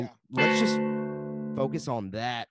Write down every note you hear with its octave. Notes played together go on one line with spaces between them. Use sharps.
D2 A3 F#4 B4 C5 A5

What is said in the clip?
Yeah. let's just focus on that